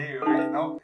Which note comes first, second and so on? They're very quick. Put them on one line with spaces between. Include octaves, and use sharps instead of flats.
A4 D#4 C#4 E5 B4